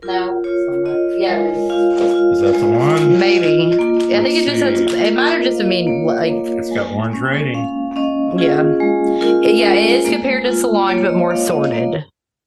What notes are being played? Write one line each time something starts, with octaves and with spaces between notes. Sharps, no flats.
F4 A#4
F4 C#5
F4 D#5
G#3 A#4
F4 F5
F4
G#3
F4
F4 D#5
A#3
A#3
F4
A#3 A#4
A#3 D#5
F5
D#5
A#3 C#5
A#3
G#3
C#4
C#4 F5
C#4 D#5
F4 G#4
G#3
F4 A#4
G#3
A#3
F4
A#3 C#5
D#5
A#3 F5
D#5
A#3 D#5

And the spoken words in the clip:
no, it's on that. Yeah, it is. Is that the one? Maybe. I think it Let's just says see. it might have just mean like It's got orange rating. yeah. Yeah, it is compared to Solange, but more sorted.